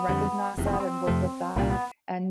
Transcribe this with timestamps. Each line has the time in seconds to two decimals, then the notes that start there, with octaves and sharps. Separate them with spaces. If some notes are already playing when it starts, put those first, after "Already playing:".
Already playing: B3
0.09 F2 D3 G3
0.57 F1 E2 C3
0.66 C4
0.73 B3
0.80 C4
1.07 F2 C3 F3 A3
1.56 C2 A#2 G3 A#3
1.70 B3